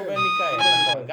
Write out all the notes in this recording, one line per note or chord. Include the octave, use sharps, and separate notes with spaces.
D#6
G#5 G#6